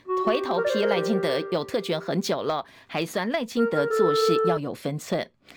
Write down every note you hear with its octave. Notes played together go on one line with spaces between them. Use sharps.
F#4
F#4
G4
A#4
D5
C5
A#4
G4
A#4
A#4
A4